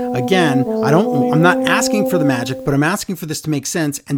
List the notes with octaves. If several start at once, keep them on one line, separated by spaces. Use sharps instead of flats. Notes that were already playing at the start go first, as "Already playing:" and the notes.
Already playing: B3
B3
A3
B3
C4
C4